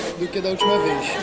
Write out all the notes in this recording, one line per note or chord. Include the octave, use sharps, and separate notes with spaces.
G#4 A#4 B5